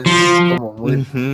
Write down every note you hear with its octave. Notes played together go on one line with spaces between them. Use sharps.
F3